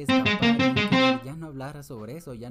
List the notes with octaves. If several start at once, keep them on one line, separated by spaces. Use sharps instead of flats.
C4
G#3
A#3
C4
G#3
C4